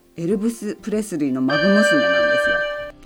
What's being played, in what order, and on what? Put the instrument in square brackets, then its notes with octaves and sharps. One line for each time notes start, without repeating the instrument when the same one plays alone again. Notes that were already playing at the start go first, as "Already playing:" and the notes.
[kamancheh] D5 [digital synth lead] G6